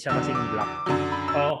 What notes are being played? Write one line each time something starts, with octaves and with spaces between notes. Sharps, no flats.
E2 D3 F#3 E6
D6
D6
F#2 D3 F#3
B5
E6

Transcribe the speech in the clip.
siya kasing black. Oo,